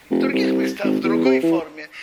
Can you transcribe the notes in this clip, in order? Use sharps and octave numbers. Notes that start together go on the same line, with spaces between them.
F1
C2
G#1
E2
C3
E3